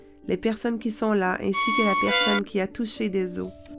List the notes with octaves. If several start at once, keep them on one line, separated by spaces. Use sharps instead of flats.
C#6
B4 F5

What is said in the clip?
les personnes qui sont là, ainsi que la personne qui a touché des eaux,